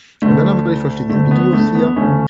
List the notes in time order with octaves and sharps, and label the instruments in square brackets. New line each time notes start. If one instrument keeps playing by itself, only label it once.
[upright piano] D2 D3 A3
D2 D3 A3
B3
A3
B3
D2 C#3 E3 A3 C#4